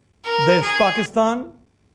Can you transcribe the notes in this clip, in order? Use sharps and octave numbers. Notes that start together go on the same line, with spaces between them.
A#4
G#4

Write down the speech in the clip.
there's Pakistan,